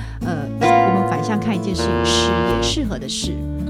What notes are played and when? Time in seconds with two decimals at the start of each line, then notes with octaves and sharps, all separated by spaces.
0.61 A#3 B3 F4
1.78 A#2